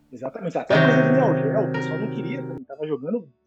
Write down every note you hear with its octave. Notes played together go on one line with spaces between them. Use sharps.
C3 D#3 F#3
A#4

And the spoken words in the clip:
Exatamente. Até coisa de Neo Geo, o pessoal não queria também, tava jogando